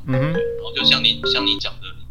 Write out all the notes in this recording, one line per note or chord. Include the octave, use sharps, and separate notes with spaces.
C5
A#4
D3 A#3 D4
G4
D4